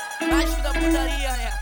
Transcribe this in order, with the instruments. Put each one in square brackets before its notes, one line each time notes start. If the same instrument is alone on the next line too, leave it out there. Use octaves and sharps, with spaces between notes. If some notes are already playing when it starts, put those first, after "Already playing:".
[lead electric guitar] E4
E4